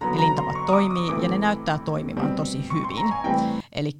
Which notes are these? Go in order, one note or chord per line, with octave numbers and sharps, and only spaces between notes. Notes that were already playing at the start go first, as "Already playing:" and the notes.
D3 F#3 B3 A#5
A#5
C6
C#6
D#6
D6
D#6
A2 E3 A3 C4 D6
B2 G3 C4
C#6
C6
A#5
G#5
A2 E3 G3 C4 G5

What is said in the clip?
elintavat toimii, ja ne näyttää toimivan tosi hyvin. Eli